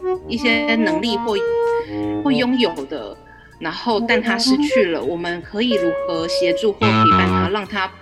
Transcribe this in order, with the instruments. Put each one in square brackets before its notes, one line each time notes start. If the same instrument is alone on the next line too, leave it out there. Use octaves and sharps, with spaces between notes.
[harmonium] F#4
D#2
D4
D#4
A#3
A#4
G#2
D3
A5
[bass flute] A#3
B4
A#3
C4
D4
C5
[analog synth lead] C#5
[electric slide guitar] A2 [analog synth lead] E6
[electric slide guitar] F#2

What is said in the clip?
一些能力或会拥有的，然后但他失去了，我们可以如何协助或陪伴他，让他